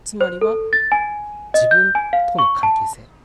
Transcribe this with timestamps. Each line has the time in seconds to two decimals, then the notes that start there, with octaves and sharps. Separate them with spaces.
0.21 C5
0.41 A4
0.73 A6
0.92 G#5
1.54 D#5
1.71 G6
1.95 G#5
2.13 F5
2.39 C#6
2.63 A5